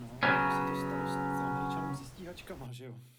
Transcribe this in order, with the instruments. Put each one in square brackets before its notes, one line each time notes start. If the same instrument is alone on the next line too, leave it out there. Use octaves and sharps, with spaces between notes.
[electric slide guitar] C#3 F#3 B3 C#4